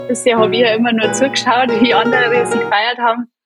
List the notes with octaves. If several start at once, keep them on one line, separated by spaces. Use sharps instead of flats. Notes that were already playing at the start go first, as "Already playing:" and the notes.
Already playing: B2 C#5
B2 F#3
A#2 G#3 B4
A#2 G#3 A#4
A#4
A#4
G#4
A#2 F#3 G#4
A#4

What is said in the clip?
Bisher habe ich ja immer nur zugeschaut, wie andere sie gefeiert haben.